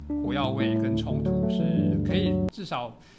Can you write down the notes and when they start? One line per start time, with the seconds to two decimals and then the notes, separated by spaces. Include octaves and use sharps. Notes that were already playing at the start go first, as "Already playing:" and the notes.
Already playing: D2
0.10 D4
0.26 G3
0.42 A2
0.59 A2
0.76 A2
0.93 D2
1.10 D2
1.26 F#3
1.43 A3
1.59 E3
1.76 G2
1.93 D2
2.09 F#3
2.26 F#3